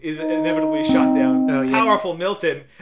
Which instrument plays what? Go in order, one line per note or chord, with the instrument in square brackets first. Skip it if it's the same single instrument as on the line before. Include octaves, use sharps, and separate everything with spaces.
[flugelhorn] D#4
[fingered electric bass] C4